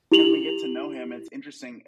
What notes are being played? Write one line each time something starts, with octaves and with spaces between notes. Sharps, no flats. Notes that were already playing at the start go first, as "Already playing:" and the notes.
E4 G4 F7 F#7